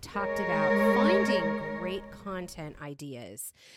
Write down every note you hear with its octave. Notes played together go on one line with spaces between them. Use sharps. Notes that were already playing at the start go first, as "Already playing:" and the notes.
G#3 A#4 C#5